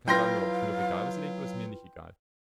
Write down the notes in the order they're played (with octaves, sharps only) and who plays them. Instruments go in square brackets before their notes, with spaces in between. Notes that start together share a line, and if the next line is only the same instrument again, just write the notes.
[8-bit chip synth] F#3 [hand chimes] E4 F4 B4 [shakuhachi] F5 [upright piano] G5 C6 A#6